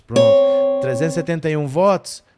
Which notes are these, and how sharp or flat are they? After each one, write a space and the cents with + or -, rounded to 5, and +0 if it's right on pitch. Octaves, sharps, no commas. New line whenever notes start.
C4 +0 C#5 +0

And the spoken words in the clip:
Pronto. 371 votos.